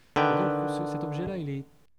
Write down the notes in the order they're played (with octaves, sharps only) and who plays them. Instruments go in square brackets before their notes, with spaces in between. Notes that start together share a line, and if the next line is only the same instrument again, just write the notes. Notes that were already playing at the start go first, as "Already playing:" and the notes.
[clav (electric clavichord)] D3 D#3 B4 G5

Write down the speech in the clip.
Et donc ce- cet objet-là, il est,